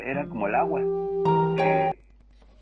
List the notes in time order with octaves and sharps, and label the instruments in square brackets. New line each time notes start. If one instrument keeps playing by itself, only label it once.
[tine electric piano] F3
[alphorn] G4
[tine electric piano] E3 [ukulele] A#4 A#5
[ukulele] C#5 D#5 G5